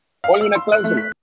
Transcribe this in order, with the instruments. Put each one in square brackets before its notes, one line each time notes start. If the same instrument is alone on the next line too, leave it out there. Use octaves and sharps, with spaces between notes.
[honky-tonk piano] F5
E6
C6
F#6
A3
B6